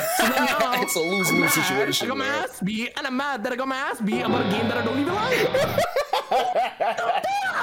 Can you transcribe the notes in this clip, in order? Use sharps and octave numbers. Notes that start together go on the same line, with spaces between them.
E5
C#6
E2 F#4
C#3 C4 C#4 F#4 E5
G1 G#5
C#2 F3 G3